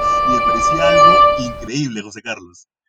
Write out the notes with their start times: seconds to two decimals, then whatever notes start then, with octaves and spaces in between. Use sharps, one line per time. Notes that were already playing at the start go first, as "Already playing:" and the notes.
Already playing: D5
0.81 D5